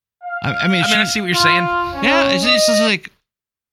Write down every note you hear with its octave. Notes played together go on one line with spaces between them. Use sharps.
F5
F4
C#4
D#5